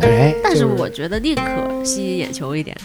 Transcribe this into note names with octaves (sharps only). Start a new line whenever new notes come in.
A#3
C4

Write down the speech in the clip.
哎，但是我觉得宁可吸引眼球一点。